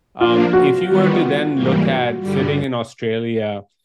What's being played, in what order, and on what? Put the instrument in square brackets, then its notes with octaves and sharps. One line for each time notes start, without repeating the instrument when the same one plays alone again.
[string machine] F3 A#3 D4 [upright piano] F4
[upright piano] F#4
[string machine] D#3 G3 B3
G#2 E3 G3 A#3
G2 D3 G3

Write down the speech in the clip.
um if you were to then look at sitting in australia